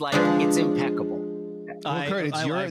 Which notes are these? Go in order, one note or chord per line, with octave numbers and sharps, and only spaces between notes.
F3 G#3 D4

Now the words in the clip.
like it's impeccable. Well, Kurt, it's I- I your.